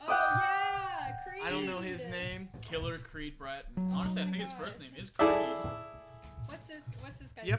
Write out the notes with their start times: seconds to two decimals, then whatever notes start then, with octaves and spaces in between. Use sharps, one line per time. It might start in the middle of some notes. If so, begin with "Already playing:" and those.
0.08 F#5 G5 D6 D#6
3.77 F#3
5.19 E4 G#4 A4 D5 E5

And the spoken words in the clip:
Oh yeah, Creed. I don't know his name. Killer Creed Bratton. Honestly, I my think his first gosh. name is Creed. What's this? What's this guy's Yep.